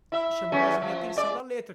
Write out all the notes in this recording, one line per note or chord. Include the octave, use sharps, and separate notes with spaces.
E4 E5
E2 A3 C#4
F3
G#3 D5